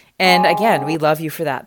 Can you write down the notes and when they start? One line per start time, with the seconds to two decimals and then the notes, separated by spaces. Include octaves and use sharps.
0.23 G3 G#3 C#4 D5
0.72 D3